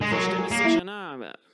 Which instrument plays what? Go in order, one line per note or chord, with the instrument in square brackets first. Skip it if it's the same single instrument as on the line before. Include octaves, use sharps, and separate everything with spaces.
[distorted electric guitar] G#3
[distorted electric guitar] F#3 [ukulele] A#4
[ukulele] G#4
[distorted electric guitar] A#3
[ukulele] E4